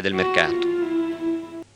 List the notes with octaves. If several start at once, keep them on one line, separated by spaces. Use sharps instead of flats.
F#4
F4
E4
E4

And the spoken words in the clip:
del mercato.